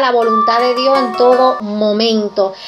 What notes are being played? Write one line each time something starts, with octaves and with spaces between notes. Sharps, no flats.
D5 D6
A#4 C#6
D6
F#4 C#6
E5
D5 F#5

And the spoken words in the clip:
La voluntad de Dios en todo momento.